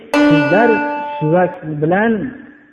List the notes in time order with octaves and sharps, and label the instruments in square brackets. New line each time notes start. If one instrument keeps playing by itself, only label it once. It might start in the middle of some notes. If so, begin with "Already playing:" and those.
[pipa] D4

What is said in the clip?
sizlar suvak bilan